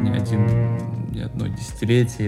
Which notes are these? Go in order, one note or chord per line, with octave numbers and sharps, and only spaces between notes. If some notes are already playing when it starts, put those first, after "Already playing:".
Already playing: B2
A#2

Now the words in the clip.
не, один, не одно десятилетие